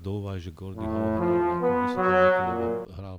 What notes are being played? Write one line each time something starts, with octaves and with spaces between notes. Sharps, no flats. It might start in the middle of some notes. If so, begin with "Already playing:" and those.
A2
F3
B3
F#3
A#2